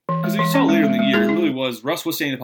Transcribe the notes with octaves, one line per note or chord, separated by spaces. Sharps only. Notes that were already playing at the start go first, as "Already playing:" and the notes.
E3
G#3
E3
C#4
G#3
G#3
G#3
G#3 E4 G#4
E4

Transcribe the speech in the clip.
because you saw later in the year, it really was Russ was staying in the